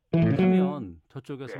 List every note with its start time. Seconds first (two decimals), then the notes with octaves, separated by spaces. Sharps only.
0.14 E3
0.22 A2
0.30 C#3
0.39 F#3